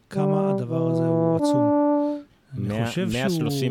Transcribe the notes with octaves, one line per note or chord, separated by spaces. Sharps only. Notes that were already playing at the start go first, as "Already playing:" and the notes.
G3
E3
D4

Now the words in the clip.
כמה הדבר הזה הוא עצום. אני מאה- חושב 130 שהוא...